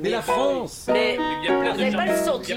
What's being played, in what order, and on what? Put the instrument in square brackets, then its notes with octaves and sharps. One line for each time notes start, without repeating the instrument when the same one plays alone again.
[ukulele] B4 E5 G#5 B5
[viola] B3 [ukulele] A#4 D#5 A#5
[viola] D#4
[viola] C#4 [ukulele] F#4 A#4 C#5
[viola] G#3
[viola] F#3 [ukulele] E4 A#4 D#5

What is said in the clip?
Mais la France Mais Il y a plein vous n'avez pas le Il y a